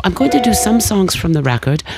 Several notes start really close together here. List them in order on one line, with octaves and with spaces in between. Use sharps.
F5 F4 B4 F#5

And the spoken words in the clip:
I'm going to do some songs from the record,